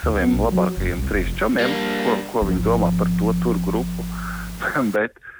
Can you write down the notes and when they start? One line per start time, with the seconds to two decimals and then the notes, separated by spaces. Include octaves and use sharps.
0.03 D2
0.16 B3
0.33 B1
0.52 F#3
0.77 F#1
0.98 C2
1.12 F1
1.60 G3 A#3 D4
2.42 G#1 F3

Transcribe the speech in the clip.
saviem labākajiem trīs čomiem, ko, ko viņi domā par to tur grupu, bet,